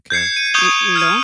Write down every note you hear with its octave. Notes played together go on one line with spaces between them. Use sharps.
G6 G#6 C7 C#7
D#7
C#6 D#6 G6 G#6 F7 G7
F6 G#6 D#7